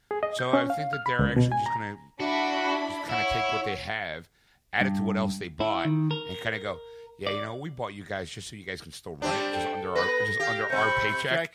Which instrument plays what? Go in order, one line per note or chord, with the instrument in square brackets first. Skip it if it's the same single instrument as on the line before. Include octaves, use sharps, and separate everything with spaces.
[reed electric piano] G#4
D#5
G6
C#4
F5
F6
B5
C#2
B2
G#5
A#5
[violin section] D4 E4 B5 [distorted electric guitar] F#4 [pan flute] E5
[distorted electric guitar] E4 [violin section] C#5 [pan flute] F#5
[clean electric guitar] G2
E4
D#3
A#4
D5
[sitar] G3 C4 D4 [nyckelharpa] G4
[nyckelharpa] A4 [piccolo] G5
[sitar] B3 B4 [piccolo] A#6
[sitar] G4 [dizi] F5
[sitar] C3 C4 [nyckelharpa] B5 C#6 [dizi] G6